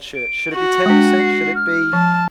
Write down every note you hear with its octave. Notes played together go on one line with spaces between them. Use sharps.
D7
F#4 C#6
G#3 D4 G5
C7
F6
F3 A5